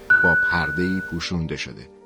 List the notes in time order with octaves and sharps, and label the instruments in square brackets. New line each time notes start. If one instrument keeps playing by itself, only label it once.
[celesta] F#6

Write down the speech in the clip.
با پردهی پوشونده شده.